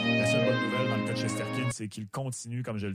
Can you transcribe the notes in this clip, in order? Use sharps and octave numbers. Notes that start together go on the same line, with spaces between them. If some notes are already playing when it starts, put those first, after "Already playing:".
Already playing: A#2 G3 A#3 C#4 D#5
A#2 G#3 C4 D#4 C5
C5
C5
C#5
A#2